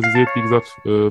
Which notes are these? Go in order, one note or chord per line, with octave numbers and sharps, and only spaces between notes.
F5
A5
C#5